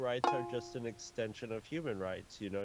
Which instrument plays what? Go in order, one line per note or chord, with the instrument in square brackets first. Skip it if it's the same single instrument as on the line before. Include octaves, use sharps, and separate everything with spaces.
[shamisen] F4 G#5